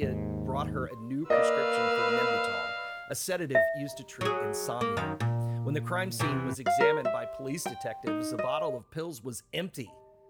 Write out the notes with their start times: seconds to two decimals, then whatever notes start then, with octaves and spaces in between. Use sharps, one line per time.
0.02 D#2 G#2
1.30 A#3 B4 D5 D#5 F5 E6
3.55 E5
4.21 F#3 G#4
4.81 A#3
4.97 F#2 D#3 F5
5.20 A#2
6.19 E2 C3 E3
6.66 F5
6.80 A#4
7.05 E5
7.66 G5
8.07 D#4
8.39 D#5